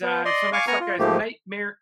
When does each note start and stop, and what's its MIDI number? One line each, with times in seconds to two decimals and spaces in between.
0.02 0.22 59
0.25 0.50 74
0.25 0.50 75
0.25 0.50 84
0.53 0.65 77
0.53 0.65 80
0.53 0.65 85
0.53 0.65 86
0.67 0.79 59
0.67 0.79 80
0.67 0.79 82
0.67 0.79 85
0.67 0.79 89
0.80 0.96 65
0.99 1.18 44
0.99 1.18 53
0.99 1.18 57
0.99 1.18 58
0.99 1.18 67